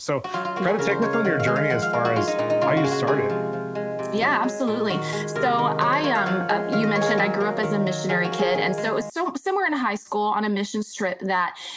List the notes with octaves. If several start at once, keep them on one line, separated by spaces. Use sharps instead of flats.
F#4
F#3 F4
F4
A#3 F#4
G#4
C#3 A#4
C5
G#3 C#5
F5
D#3 F#5
F5
G#3
F5
F3 F#5
F5
A#3 F5
F#4
G#3 F4
D#4
A#2 D#4
D#4
C#3 F4
F#4
G#3
F#4
C3 G#4
F3
F3
G#3
C3
F#3
G#3
A#2
D#3 F#4
G#3
C3 A#4
D#3
F#3 C#5
C5
A#3 C#5
F5
F3 F#5
G#3
D#3 F5
D#5
A#3 C#5
G#4 A#4
F#3
A#3
D#3
F#3
F3 G#4
F#4
A#3
G#4
D#3 G#4
G#3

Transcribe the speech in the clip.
So kind yeah. of take us on your journey as far as how you started. Yeah, absolutely. So I um uh, you mentioned I grew up as a missionary kid and so it was so somewhere in high school on a mission trip that